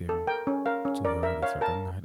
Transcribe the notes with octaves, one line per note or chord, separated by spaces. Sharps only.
A4
A#4 G5
C#4
A#4 F5
C#4
A#4 D5
A#4 E5
C#5 F5
A#4 A5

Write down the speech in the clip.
dem Zuhörer die Vergangenheit